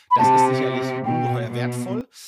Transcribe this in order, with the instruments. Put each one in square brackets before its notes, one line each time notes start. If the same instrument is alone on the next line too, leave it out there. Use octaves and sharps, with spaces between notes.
[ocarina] B5
[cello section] C3 [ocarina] A5
[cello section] B2 [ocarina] G5
[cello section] B2